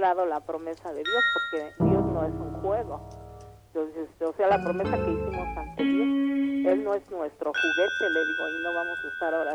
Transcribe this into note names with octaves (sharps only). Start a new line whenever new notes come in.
F6 A#6
C2 G#2 E3
D#2 F#3 F#6 D#7
D2 G2 A4 C5 E6 E7
A1 G#5 D7
C#4
F#6 G6 E7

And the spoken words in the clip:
lado la promesa de Dios, porque Dios no es un juego. Entonces, este, o sea, la promesa que hicimos ante Dios. Él no es nuestro juguete, le digo, y no vamos a estar ahora